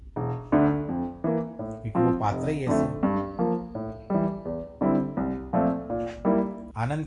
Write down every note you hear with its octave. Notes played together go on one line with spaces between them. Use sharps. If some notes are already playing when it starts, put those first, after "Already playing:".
E1
D2 D3 A3
F2
E3 A#3
A2
F3 C4 F4
F1
F2 D3 A3
G2
F3 A#3
A2
E3 G3
E2
D3 G3 C4 E4
C2
A#2 F3 A3 C4
A#2
G3 A#3 E4